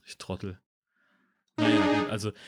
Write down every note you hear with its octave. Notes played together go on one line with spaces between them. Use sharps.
D4 D#4 G#4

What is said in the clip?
Ich trottel. Naja, gut, also